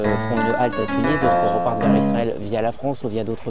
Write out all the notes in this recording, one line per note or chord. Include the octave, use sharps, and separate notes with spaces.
A2
D4
C#5
C#4
E3
F2
C#2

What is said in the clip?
feront une halte à Tunis, d'autres repartent vers Israël via la France ou via d'autres